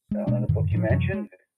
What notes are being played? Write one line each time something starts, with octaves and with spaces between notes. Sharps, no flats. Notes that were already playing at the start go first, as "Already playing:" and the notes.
G#3
B2 G#3 A3 D4
F#2 A2 D3 D#3
A2 F3
F#2 C3 E3 F#3
G#3